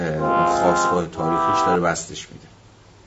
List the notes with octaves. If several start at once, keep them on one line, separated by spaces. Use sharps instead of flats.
G#3 C4 F4
B3 E4 G4